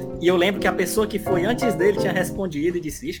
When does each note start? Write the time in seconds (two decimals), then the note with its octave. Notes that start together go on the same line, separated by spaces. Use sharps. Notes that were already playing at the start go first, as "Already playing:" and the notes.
Already playing: C#2 C3 F#3
0.56 A2 F#3 C4
1.26 C2 C3 D#3 C#5 F5
1.62 C#5 F5
1.79 A#4 C#5
1.97 C3 D#3 A3 A4 C5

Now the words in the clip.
E eu lembro que a pessoa que foi antes dele tinha respondido e disse, Ixi,